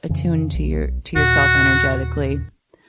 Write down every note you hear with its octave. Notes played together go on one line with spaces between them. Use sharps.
F2 C#3 E3
B1
D#2 A#2 F#4